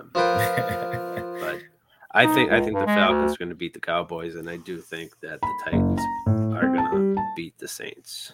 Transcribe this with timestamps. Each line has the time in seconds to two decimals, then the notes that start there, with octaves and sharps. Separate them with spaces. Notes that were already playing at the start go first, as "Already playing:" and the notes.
0.15 F3 F4 A#4 B4 G5
2.24 D#4
2.48 C#2
2.73 G2
2.87 G#3
3.07 D2
5.43 B5
5.72 F#1
5.97 A#5
6.26 A2
6.62 C4
6.78 A5
6.92 G3
7.17 A5